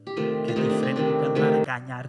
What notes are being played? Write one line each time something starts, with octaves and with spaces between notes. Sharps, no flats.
G4
C3 D#3 A3 F4
F4
C3 D#3 A3 D#4
D4
C4
C3 D#3 A3 D4
C3 D#3 A3